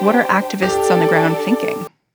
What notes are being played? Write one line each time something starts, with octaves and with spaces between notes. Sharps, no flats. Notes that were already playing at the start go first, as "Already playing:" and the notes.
Already playing: D4 G4 C5 G5
D4 G4 A4 D5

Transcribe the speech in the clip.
What are activists on the ground thinking?